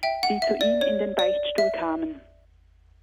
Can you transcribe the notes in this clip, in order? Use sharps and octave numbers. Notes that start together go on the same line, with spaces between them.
E5 G5
F#5
E5
D5
C#5
D5
E5